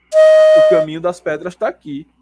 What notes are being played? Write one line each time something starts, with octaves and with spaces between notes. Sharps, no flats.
D#5